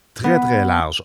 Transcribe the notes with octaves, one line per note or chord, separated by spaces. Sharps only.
B3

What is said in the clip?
très très large.